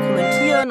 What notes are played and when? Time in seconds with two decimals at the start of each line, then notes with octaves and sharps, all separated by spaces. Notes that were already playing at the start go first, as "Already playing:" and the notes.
Already playing: D3 G#3 C4
0.18 F5